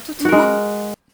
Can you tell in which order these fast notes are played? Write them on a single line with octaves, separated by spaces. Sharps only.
F#4 A#4 G#3